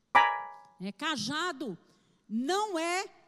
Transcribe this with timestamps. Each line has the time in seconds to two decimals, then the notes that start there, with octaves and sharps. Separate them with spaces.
0.15 G#5 A#5 B5 D6